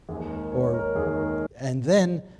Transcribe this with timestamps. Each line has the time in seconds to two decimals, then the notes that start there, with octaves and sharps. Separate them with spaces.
0.09 D#2 D#3 G#3 G#4
0.30 A#4
0.52 C#5
0.74 A#4
0.95 D#2 D#3 G#3 G#4
1.17 A#4